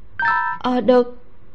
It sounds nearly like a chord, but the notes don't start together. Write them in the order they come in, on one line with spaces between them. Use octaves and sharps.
G6 A#5 A6 E6 B5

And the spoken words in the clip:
Ờ được.